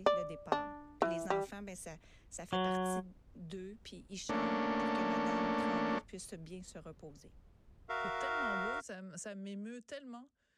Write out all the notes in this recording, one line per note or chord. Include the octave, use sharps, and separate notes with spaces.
D5
D4
E3
G3
F#3
A3 A#3 C#4 D4 A4
F#4 A#4 E5 F5